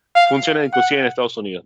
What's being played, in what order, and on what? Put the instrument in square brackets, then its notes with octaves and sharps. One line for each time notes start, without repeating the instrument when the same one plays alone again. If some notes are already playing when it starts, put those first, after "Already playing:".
[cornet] F5
F#5